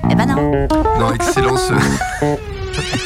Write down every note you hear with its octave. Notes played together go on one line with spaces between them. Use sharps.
A#1
D3
C#3
D#4
A4
C5
F4
G4
F#4
C#2
F#5
D3